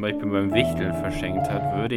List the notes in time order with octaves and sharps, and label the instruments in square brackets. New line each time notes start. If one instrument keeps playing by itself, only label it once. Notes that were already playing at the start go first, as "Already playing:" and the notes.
Already playing: [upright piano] A3
D4
E2 E5
D3 E5
C#3 F5